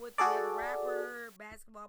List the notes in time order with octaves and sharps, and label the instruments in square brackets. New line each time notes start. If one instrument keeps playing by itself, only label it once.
[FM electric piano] F#4 G#4 A4 D5